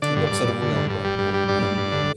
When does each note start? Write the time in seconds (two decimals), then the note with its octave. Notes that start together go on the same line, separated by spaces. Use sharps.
0.02 D3 D5
0.17 G2
0.27 D5
0.32 G2
0.47 G2
0.61 D3
0.75 G2
0.89 G2
1.05 G3
1.19 G2
1.34 G3
1.48 G2 D5
1.63 G2
1.78 G2
1.92 D3